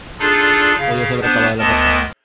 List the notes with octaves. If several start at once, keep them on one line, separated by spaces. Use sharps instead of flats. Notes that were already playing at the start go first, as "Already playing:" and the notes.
D4 D#4 F4 G#4 A4 D5
C#3 F5
B3 D4 C5
D2 B3 A#4 D#5 A5